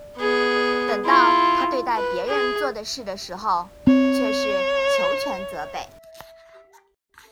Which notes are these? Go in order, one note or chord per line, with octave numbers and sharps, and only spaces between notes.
B3 G#4
E4 F4
B4
G#4
C4 C#5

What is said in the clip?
等到他对待别人做的事的时候，却是求全责备。